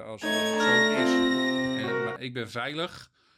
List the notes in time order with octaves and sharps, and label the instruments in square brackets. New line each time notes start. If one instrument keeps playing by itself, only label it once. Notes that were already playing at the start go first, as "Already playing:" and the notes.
[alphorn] A3 [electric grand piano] D#4 C#5 [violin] G#6
[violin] D4 A#6 [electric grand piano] A#5 F6
[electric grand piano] C4 [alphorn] F4 [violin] A#6
[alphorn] C3
[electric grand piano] F#4 A#4